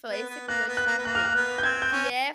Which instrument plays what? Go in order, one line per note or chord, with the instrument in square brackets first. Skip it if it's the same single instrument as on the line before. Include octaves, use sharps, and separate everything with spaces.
[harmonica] B3
B3
[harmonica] A#3 [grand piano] F#6
[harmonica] B3
[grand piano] F#6
[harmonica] A#3
B3
[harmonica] A#3 [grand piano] F#6
[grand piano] F6
F#6
[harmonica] B3
[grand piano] G6
[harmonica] C4 [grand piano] G#6
[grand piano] G6
[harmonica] C#4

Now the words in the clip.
falou, esse episódio tem que ter, que é